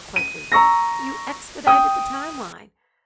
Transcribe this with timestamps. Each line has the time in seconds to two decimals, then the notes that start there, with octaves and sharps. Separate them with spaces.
0.16 D#7
0.52 A#5 C#6 E6 A#6
1.67 G5 D#6